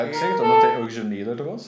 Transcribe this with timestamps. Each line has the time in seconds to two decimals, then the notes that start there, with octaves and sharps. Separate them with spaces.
0.14 A#4
0.42 A4